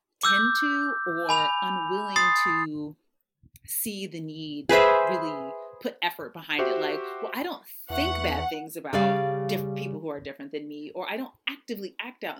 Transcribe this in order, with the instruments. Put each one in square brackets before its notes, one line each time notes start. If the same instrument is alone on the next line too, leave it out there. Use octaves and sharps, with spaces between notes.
[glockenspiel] D6 E6 G6
G#5 B5 F7
C6 D#6 A6 C7
[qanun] G#4 B4 C5 E5
[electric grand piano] F#4 G4 C5 E5
[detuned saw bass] E2 [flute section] B4 E5 C#6 [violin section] F#5
[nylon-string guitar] C#3 G3 D5 F5